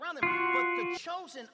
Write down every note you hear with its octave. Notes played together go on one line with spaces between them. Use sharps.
F4 F#4